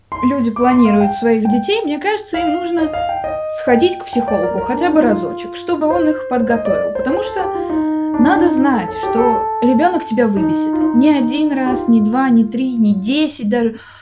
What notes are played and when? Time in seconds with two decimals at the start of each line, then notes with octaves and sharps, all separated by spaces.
0.12 C6
0.56 D6
0.71 C6
0.85 F5
1.01 G5
1.45 G5
2.34 F5
2.79 D#5
2.93 F5
3.09 G5
3.24 D#5
3.68 G5
4.13 G5
4.28 D5
4.43 A#4
4.58 A#4
4.72 D4
4.87 D#4
5.01 F4
5.90 C5
6.36 C5
6.50 D#5
6.65 D5
6.95 C5
7.10 C5
7.24 A4
7.39 G4
7.55 F4
7.70 D#4
8.14 D4
8.36 D#4
8.74 A4
8.88 A4
9.03 G4
9.17 A4
9.32 A4
10.37 D#4
10.73 F4
10.81 D#4
11.66 G4
11.70 F4